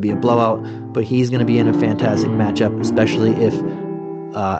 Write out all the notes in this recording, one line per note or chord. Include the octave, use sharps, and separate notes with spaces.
C3 E3
A2 C3
A#2 D3
D3 F3
C3 E3
A2
G2
A2
G2 A#2
D3 F3
E3 G3
C3 E3
D3 F3
E3 G3
E3 G3